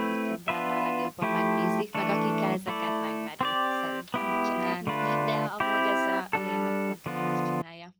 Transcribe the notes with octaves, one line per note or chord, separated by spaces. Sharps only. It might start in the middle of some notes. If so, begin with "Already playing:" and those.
Already playing: A3 C4 E4 B4
B3 D4 F4 B4 E5
F3 A3 E4 G4
E3 A3 D4 A4
A3 E4 A4 D5
C4 G4 D5
B3 E4 G4
D3 A3 D4 F4 B4
C4 E4 G4
G3 D4 A4
D3 F3 B3 F4